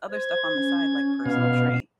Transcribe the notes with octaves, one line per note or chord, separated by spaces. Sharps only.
C5 G#6
C#4
B2 F5